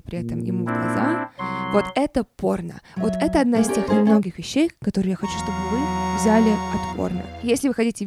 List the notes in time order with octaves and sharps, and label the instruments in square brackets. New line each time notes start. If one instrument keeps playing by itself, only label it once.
[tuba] A#2
[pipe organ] C4 D4 E4
[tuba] C2 [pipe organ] F#3 C6
[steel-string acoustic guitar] F#3 E5
A3 A#3 G#4
C#4 G4 A#4 D5
C#4 D#4 G#4 A#4 C5
A3 C#4 G#4 C#5
[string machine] E2 F5 [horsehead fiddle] F#3 [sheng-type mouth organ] A#5 C#6